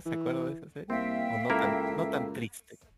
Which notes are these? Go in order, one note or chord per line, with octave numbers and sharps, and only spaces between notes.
E3
C2 A#3 C4 E5 F5 G5
C#2 A#3 E4 A4 A#4 E6